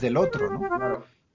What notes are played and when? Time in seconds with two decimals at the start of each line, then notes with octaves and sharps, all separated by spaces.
0.19 C5
0.29 A#4
0.38 G#4
0.48 G4
0.59 G4
0.69 F4
0.78 G4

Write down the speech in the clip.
del otro, ¿no? Claro.